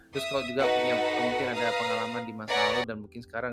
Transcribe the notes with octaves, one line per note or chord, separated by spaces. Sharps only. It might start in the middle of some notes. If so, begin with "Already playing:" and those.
E5 D#6
D#4 F#4 A4 B4 F#5
B4 F5 A#5 D#6
B4 C#5 D5 F#5 G#5 A#5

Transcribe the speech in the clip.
Terus kok juga punya mungkin ada pengalaman di masa lalu dan mungkin sekarang.